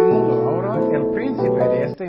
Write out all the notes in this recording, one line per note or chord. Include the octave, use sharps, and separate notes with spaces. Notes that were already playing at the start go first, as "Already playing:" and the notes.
Already playing: F#4 A4
B1 B2 A3 E4
B1 B2 A3 E4 A4 C5
B2 F#3 A3 G4 B4
B4 D#5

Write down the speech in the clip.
mundo, ahora el príncipe de este